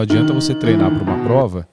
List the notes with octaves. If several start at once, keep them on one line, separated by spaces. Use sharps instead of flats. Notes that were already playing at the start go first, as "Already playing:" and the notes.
D#3
E3
D#3
B2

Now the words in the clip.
adianta você treinar para uma prova